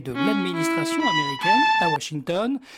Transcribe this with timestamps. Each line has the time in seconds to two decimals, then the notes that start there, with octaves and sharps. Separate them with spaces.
0.16 C#4
0.54 E4
1.02 B5
1.41 A5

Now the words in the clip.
de l'administration américaine à Washington,